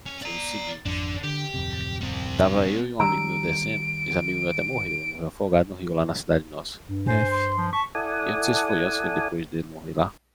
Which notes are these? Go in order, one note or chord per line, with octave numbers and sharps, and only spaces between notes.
C#4
D5 A#5
G#1 F2 D3 D4
D3 G4
D1 F2 C3
G3 C4
D#3 G3 A#5 E6 D7
G2
C5 G#5
C6
F3
A5 C#6 B6
E4 A4 D5 F#5 G#5 D#6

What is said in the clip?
Foi o seguinte. Tava eu e um amigo meu descendo. Esse amigo meu até morreu. Morreu afogado no rio lá na cidade nossa. F. Eu não sei se foi antes, foi depois dele morrer lá.